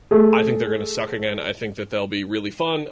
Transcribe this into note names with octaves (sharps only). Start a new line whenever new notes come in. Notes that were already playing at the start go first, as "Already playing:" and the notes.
A3 G#4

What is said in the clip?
I think they're going to suck again. I think that they'll be really fun.